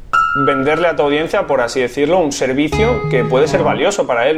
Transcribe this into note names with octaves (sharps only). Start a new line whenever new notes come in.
E6 F6
D2 G#4
D#3
G2 C#3